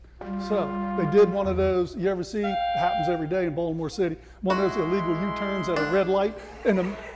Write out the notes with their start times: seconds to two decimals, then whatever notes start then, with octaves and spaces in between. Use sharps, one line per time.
0.21 G3 F4
1.45 E2
2.44 F5 G5
4.50 G#3 E4 F#4 C6
5.76 D4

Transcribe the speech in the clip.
So they did one of those, you ever see, it happens every day in Baltimore City, one of those illegal U turns at a red light in the,